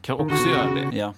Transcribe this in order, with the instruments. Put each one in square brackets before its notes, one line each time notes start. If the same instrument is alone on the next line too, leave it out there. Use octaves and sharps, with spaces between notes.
[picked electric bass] D#3
[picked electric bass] D3 [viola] F#4
[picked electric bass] B2
C3
C3
C#3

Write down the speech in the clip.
kan också göra det. Ja.